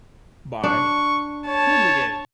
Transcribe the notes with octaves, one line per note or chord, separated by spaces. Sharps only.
D4 C#6
C#5 A5